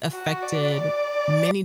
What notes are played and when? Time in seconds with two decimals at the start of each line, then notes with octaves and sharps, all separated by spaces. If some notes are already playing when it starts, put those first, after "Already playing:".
0.12 F#4
0.43 D5
0.73 D5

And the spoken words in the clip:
affected many